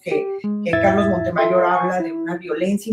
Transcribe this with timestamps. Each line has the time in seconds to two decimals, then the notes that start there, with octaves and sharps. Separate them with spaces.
0.11 G4
0.44 G#3
0.73 F2 A2 E4 E5 G#6 A6
1.38 F4 A4 E5 C6
1.71 G#5 C#6
2.00 E4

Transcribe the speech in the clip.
que, que, Carlos Montemayor habla de una violencia